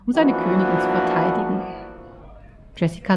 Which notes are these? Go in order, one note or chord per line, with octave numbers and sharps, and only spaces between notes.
E3 F3 A#3 B3 D4 F#4